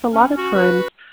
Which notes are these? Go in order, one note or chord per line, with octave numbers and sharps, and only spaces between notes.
C#4
F#4
B4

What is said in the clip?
A lot of times,